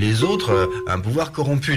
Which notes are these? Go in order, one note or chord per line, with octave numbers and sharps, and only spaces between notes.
F#4
F#4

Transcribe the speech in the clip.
les autres euh, à un pouvoir corrompu.